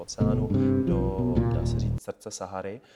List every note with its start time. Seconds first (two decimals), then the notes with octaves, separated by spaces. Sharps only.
0.20 G1 B2 A3
0.50 G2 C3
0.87 B1 F3
1.18 B2
1.35 C2 A#2 F3 A#3
1.54 D#1